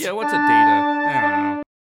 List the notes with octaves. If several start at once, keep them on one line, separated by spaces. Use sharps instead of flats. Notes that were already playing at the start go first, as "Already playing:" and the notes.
D4 A5
D4